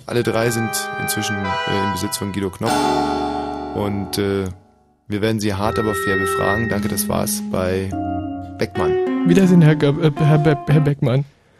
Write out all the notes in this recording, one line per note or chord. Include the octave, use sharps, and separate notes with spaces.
G#3 G4 G5
B4 E5 G5
D2 B2 G#3 C6
F2 G4 E6 A#6
G#3
F#2 C#4 D#4 F5
F#4
C4
D3
F4
C4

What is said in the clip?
Alle drei sind inzwischen äh, im Besitz von Guido Knopp. Und äh, wir werden sie hart, aber fair befragen. Danke, das war's bei Beckmann. Wiedersehen, Herr, Ge- äh, Herr, Be Herr Beckmann.